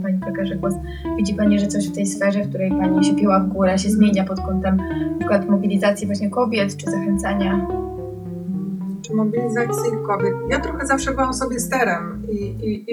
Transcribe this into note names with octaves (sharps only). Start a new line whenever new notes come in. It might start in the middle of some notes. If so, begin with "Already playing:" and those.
Already playing: F#3
C#2 E4
D#3
F4
C#2
E2 E4
E3
D4
E3
F3
G#3
C#3
C#2 D4
D#4
C#2 D4
G#3
E2
E2
E3
D#2 F#4
D#2
E4
D#3 D#4
E4
G2 F4
G#3
E3
G2
G3
D3
G3 E4
C#2
F4
C#2 E4
F4
G#2 F#4
F3
F3
D#3
G3
D#3
C#3 F#4
G4
C#3 G#4
A4
C#3
C3 A#4
C2 F4
E4
F3
A#1
G#3
F3
G#3
B1
A2